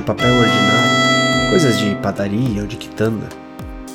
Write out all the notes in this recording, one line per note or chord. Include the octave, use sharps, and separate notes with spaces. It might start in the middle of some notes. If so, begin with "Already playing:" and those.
C3 B3 E5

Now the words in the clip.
papel ordinário, coisas de padaria ou de quitanda.